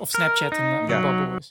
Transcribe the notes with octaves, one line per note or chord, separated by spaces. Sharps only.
A#4
D#4
F#3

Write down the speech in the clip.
Of Snapchat een, een Ja. babbel is.